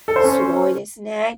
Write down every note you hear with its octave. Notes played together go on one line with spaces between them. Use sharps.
A4
C5
C#4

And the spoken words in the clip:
すごいですね。